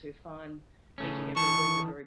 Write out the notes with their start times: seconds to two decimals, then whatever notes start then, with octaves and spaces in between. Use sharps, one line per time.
0.98 C#3 A3 C#4
1.36 D#3 E3 A5 C#6